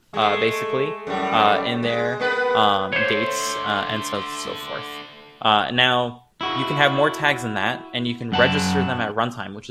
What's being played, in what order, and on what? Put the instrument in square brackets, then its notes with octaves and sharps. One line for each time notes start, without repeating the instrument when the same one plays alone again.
[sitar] G#3 A3
F#2 A2 G3
G#3
A#3 B3 B4
[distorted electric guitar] D3 A3 [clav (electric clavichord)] C5 C#5 [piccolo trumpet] C6
[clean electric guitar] E4 F#4
F#2 F#5 A5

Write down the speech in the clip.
uh, basically, uh, in there, um, dates, uh, and so so forth. Uh, now, you can have more tags than that, and you can register them at runtime, which